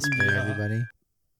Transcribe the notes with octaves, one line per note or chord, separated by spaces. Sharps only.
G#6
D7
G#6
G6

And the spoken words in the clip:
spare Yeah. everybody.